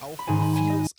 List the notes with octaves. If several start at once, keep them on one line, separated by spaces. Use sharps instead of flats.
B5
G#2 D#3 G#5
B5
G#5
D#5